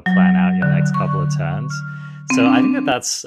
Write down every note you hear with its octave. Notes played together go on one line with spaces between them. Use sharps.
F#3
D3
C#6
F6
C4
D4